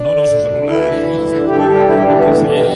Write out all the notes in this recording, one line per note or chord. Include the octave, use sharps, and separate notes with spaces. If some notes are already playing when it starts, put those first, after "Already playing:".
Already playing: D4
D3
D2
D3
D2 E3 E4
D3
D2
D3
G2 G4
A4
D3 G3 G4
G2 E3 E4
G3 G4
D3 E3 D4
B2 B3
E2 A3
D3 D4
B2 A3
G3